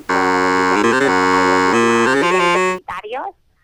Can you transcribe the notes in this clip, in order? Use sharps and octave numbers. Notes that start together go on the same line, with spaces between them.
F#2
G#2
A#2
C3
C#3
F#2
A#2
C3
C#3
F3
F#3
F3
F#3